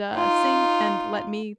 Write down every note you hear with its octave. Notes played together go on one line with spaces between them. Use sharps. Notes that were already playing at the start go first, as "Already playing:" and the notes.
D#4 F4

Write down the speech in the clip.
uh, sing and let me